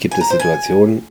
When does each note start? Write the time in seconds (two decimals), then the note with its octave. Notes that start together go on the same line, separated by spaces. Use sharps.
0.11 G#5
0.21 A#5
0.30 C5
0.39 G#5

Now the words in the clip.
gibt es Situationen,